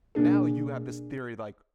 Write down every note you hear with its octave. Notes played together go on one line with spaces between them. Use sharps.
B2 A#3 D4 G#4